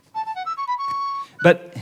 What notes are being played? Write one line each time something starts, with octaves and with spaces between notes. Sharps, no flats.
A5
A5
F#5
E6
C#6
B5
C#6
F#6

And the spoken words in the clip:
but